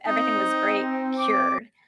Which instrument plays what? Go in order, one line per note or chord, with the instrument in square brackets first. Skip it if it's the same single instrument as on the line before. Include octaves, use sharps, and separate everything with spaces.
[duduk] C4 [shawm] D#4
[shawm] D6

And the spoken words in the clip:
Everything was great cured.